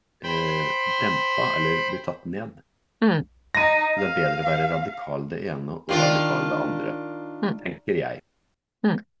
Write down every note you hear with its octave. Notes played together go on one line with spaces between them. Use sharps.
C5 G5 B5
D#4 A#6 D#7
F5
D#3 D4 F4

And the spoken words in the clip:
eh, dempa eller blir tatt ned. Mm. Så det er bedre å være radikal det ene og radikal det andre, Mm. tenker jeg. Mm.